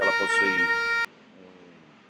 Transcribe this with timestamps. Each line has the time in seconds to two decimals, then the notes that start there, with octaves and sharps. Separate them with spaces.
0.01 A#4
0.29 A#4
0.58 A#4